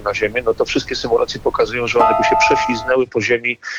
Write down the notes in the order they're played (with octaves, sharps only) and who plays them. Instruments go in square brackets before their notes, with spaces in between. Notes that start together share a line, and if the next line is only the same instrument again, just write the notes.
[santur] E5 F5 A5 D#6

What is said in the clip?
na ziemię, no to wszystkie symulacje pokazują, że one by się prześliznęły po ziemi